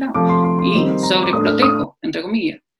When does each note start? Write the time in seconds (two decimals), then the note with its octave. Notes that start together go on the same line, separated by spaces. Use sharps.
0.14 C3 F3 A3 D6
0.29 C6
0.44 C6
0.59 C6
0.74 D#3 G3 C4 D#4
1.03 A#5
1.23 D6
1.32 A2 A3 D4 D#6
1.47 F6
1.62 D#6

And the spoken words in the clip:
lado. Y sobreprotejo, entre comillas.